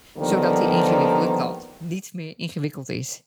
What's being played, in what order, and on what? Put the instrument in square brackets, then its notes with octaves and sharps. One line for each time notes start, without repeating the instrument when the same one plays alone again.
[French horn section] D3 D#3 F3 G3 A#3 B3